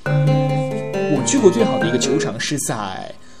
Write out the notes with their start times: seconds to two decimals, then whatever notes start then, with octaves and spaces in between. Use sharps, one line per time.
0.06 D3 C4
0.27 C4
0.49 C4
0.71 A3
0.94 G3
1.16 A#2
1.37 A#2
1.59 C4
1.81 D#3 A#3
2.03 C#3